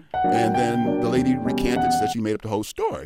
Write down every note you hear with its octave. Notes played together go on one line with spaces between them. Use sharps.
F#5
F#3 A#3 D4
G5
C#3 G5
F#3 A#3 D4
E2
B2 G3 C#4
E2 F#5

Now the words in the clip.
and then the lady recanted, said she made up the whole story.